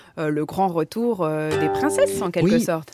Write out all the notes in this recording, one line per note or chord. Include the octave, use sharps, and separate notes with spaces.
G2 G3 A5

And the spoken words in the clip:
le grand retour des princesses en quelque oui, sorte.